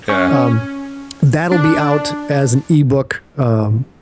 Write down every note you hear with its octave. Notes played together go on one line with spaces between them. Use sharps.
C#4
D4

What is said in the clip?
Yeah. Um, that'll be out as an ebook um,